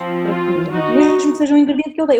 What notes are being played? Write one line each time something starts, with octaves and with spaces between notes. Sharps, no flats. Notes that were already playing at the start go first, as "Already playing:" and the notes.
Already playing: F3 C4
F4
D#4 F#4